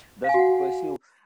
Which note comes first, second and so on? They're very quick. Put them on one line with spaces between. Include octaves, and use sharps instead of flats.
F5 G#5 F#4 F#5